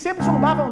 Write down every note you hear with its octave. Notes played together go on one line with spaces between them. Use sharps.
C#2